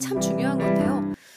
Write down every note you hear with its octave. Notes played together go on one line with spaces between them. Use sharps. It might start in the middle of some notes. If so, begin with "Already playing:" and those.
Already playing: C3
E3 G3 E4
C3
E3 G3 E4
G2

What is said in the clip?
참 중요한 건데요.